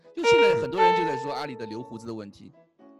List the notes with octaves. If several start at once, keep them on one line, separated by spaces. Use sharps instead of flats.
A#4
A4